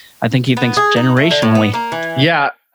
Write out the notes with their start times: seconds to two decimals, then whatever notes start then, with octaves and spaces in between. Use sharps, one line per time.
0.57 B3
0.77 G#4
0.96 D#4
1.17 A3
1.31 D3
1.42 A2
1.55 B3
1.74 A#3
1.92 E3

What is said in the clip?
I think He thinks generationally. Yeah,